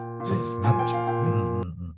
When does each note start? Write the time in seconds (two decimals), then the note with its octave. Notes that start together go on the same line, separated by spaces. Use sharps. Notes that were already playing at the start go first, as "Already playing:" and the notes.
Already playing: A#2 G5
0.20 A#2
0.64 A#2 G#5
0.79 G5
0.93 F5
1.07 A#2 G5